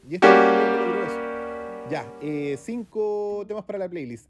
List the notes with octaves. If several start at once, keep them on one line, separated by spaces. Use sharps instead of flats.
G3 A#3 C#4 F#4 G4